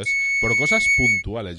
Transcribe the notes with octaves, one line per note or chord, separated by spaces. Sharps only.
C#7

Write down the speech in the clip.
es. Por cosas puntuales.